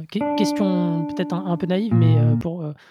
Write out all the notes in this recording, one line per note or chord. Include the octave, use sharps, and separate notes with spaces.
D4
A#2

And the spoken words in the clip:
question peut-être un, peu naïve, mais pour